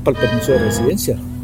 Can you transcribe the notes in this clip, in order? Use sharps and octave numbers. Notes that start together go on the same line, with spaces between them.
F#2 A3 D#5 B5 G6
D#2 G#2 E3 F3 A#3 G#6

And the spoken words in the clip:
para el permiso de residencia,